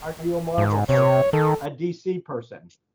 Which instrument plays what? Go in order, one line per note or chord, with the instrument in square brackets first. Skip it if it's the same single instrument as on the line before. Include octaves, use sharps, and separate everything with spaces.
[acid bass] G#2
[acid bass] C3 [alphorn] C#5
[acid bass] D#3 [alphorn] A4